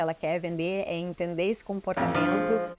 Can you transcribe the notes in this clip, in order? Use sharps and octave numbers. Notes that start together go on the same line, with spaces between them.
A1 F2
G2 F3
G#3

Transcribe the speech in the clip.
ela quer vender, é entender esse comportamento